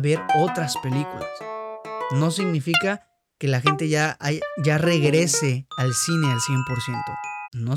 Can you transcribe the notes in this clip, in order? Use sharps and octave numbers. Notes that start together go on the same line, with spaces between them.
F#2
G5
B3
A#5
F#3
D5
A3
A3
B4
G#4
F5
G4
D5
F4
C#3
A#4
D#6
G6
F6
B5
E7
E7
B6
G#5
D#7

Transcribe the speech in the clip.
ver otras películas. No significa que la gente ya, ya regrese al cine al 100%. No